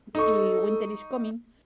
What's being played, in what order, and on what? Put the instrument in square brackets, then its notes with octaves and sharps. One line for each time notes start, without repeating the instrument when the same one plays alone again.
[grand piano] D#4 C#6 [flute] A4